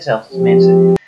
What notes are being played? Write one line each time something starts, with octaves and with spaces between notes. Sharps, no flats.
F3 G#3 C4 G4